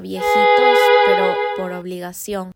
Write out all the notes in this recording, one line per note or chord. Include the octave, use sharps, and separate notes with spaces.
G#4 B4